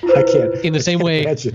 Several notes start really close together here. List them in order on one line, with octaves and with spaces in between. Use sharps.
F4 E4 C5 B4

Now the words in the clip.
I can't. in the I same way-